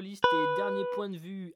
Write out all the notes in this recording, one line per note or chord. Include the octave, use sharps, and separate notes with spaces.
B4